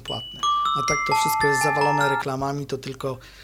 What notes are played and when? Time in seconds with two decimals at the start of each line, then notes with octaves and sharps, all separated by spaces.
0.08 F#7
0.43 D6
0.65 E6
0.88 C7
1.12 A5
1.41 A6
1.61 G#5
1.81 A#5
2.01 F6